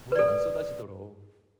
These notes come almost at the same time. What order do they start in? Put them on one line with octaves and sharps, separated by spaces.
B4 D5 A4